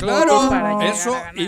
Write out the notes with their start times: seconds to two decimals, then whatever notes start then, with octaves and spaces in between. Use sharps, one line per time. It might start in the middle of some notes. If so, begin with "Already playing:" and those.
0.18 E4
0.29 G#4
0.39 C4
0.50 C4
0.60 G#3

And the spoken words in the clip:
Claro, votos para llegar eso, a ganar.